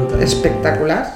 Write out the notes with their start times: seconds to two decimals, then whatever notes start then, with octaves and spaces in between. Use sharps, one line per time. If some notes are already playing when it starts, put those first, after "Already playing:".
Already playing: C3 F3 C4 G4
0.14 A#2
0.45 G#2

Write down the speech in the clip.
espectacular.